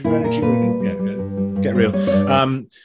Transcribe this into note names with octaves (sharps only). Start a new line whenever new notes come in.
A#2 E4
A#2 A#4
A#2 B4
G3
G3
G3
G2
G3
G2
G3 C5
G3 C#5
C#5
G2 D5